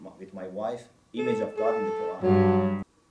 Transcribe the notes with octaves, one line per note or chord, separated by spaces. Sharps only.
A4
A4
G2 F#3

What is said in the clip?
with my wife, Image of God in the Quran.